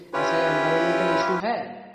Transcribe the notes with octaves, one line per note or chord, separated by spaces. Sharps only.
C#4 E4 F4 G4 B4 C#5